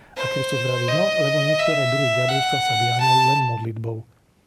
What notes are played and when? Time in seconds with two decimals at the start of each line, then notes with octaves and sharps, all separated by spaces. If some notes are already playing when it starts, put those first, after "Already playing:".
0.16 C5
0.88 D#5
1.59 E5
2.28 F#5
3.00 A5